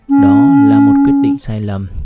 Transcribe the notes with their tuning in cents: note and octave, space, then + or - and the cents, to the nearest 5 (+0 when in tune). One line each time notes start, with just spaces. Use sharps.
C#4 +15